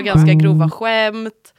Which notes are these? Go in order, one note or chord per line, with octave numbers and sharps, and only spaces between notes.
D#3